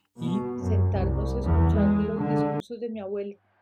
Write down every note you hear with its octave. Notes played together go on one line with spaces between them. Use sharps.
B2
F#2
C2
E2
G#3
D3